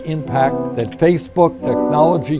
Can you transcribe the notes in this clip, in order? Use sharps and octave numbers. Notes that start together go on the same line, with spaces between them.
C3 E3 B3
F#3 B3 D4